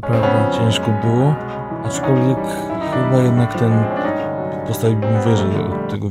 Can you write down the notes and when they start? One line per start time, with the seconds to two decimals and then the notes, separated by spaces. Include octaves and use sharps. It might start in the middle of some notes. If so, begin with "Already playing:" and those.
0.03 G#3 C#4
0.13 C4
0.20 C#3 B3 C#4
0.36 F3
0.53 F#2
0.70 G#3
0.86 G#3
1.03 B2
1.20 B2
1.37 G#3
1.53 C#3
1.70 E3
1.85 E2 C#4
1.94 D4
2.03 G#2 C#4 D#4
2.20 E3
2.37 G3
2.54 G#2
2.70 F#2 E4
2.81 D#4
2.86 D#3
2.92 D4 E4
3.04 G3
3.20 F#2
3.37 A2
3.54 F3
3.71 G#3
3.83 C4
3.87 A2 C#4
3.97 D4
4.04 G2 C#4 D#4
4.20 D3
4.38 F#3
4.54 G2
4.71 G3
4.88 G3
5.02 A#2 C4
5.15 B3
5.21 A#2 A#3
5.38 F2 A3
5.54 D3
5.71 G3